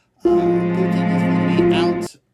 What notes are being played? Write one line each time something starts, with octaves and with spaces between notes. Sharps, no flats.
A2 F3 G#3 C4 F4
F4